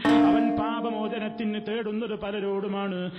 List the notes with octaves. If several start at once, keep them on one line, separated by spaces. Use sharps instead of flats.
A3 A#3 D4